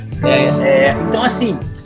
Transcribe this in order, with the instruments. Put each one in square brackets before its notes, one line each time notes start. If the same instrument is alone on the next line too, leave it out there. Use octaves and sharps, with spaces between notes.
[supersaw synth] D3 F#3 A3 [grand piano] D4